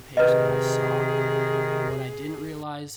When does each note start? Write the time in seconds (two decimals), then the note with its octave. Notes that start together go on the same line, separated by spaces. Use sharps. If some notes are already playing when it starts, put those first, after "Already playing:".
0.17 C3 D#3 G#4 B4 D#5